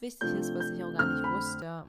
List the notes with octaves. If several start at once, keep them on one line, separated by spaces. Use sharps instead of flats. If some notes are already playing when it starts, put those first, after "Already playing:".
C3 F3 A3 D4 G6
G6
F2 D3 A3 C4 F6
B5